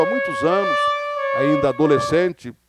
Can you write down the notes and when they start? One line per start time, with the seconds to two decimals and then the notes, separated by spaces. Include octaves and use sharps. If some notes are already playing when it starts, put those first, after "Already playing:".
Already playing: C#5
0.50 D5
1.16 C#5
1.84 D5